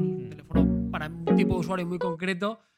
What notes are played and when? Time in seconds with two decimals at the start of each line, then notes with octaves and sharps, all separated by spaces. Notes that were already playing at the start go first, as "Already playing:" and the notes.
Already playing: D#3 F#3 F#4
0.53 C#2 B2 F#3 A#3 C#4
1.27 F#3 A#3 C#4 G#4
2.01 B4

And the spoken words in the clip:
O sea, es un Mm. teléfono para un tipo de usuario muy concreto.